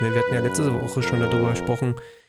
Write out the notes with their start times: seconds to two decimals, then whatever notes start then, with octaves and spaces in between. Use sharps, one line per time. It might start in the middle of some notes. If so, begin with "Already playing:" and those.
Already playing: B4
0.27 F#2
1.01 F2 A#4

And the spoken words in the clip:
Ne? Wir hatten ja letzte Woche schon darüber gesprochen,